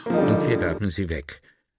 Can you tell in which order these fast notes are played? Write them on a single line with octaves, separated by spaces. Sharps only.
A#3 F3 D#4 G3 D3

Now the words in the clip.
und wir gaben sie weg.